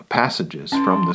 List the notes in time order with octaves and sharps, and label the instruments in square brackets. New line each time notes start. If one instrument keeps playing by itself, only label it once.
[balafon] C#4 [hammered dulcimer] A5 C6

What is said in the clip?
passages from the